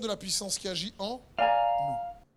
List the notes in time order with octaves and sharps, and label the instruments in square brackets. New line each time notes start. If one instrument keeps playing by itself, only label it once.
[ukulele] D5 G#5 A#5 [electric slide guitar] F5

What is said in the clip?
de la puissance qui agit en nous,